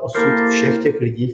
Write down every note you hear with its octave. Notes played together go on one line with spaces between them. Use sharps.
A#3 E4 G4 A4 A#4 C5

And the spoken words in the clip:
osud všech těch lidí,